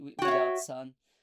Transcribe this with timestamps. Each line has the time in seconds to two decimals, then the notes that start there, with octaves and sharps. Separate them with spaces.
0.19 G5
0.22 F#4
0.25 C#5
0.28 F5
0.31 E5